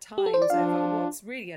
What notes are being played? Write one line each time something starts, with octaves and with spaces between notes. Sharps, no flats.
G4
A4
C5
D5
F3 D4 F4 F5